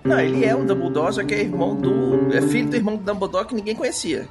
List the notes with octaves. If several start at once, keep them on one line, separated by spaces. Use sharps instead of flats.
C3
C#3
D3
C#3
C3
C#3
D3